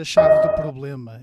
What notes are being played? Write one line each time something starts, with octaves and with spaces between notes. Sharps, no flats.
D#5